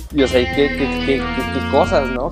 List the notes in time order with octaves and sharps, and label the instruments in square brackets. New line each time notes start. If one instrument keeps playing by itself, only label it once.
[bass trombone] F2 [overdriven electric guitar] C4
[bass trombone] E2
[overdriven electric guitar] B3
B3
A#3
[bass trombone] F2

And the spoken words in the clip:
Y o sea, y qué, qué, qué, qué, qué cosas, ¿no?